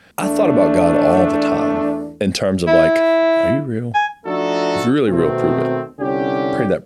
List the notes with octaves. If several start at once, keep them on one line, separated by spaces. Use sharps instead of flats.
E2 A3 D4
E4
G#5
F3 A3 D4 D#4 F#4 A4
B2 D#3 A3 C4
C2 D3 C#4 G4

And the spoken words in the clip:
I thought about God all the time in terms of like, are you real? If you're really real, prove it. I prayed that